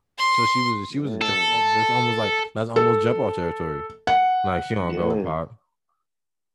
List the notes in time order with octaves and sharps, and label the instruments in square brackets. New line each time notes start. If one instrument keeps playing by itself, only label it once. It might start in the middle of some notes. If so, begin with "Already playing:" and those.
[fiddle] C6
[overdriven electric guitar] A4
[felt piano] A4
F#5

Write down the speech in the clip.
So she was she was a jump off. That's almost like that's almost jump off territory. Like she don't go Yeah. pop.